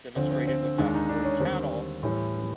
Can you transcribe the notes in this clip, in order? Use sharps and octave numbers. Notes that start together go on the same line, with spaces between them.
D2 D3 F3 C4
C4
C4
C4
D#2 D#3 G#3 D4
D#4
D4
C#4
D#2 D3 G3 C4
A2 E3 G3